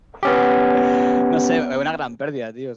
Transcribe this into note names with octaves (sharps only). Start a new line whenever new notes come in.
B3 C#4 G4